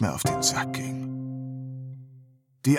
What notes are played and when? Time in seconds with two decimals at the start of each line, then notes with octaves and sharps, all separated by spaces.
0.25 C3 F5 C6